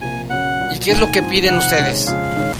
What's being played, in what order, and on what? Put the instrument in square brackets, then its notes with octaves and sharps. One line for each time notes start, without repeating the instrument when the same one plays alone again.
[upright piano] C3 F3 A#3 [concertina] G#5
[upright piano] F#2 C#3 F#3 C#4 [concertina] F#5
[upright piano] C2 A#2 F#3
[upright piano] G#2 D#3 A#3 [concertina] G#5
[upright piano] G#2 F3 C4
[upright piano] F2 C3 D#3 [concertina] F#5
[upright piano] C3 D#3 G#3 C#4
[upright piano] F2 C#3 G#3 [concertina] F5
[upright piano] D#3 G#3 C#4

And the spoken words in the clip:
¿Y qué es lo que piden ustedes?